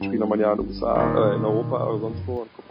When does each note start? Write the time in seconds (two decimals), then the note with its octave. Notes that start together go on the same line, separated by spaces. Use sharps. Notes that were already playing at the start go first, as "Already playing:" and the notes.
0.01 G2
0.60 G1
0.95 A#2 D#3
1.21 B2
2.13 F#2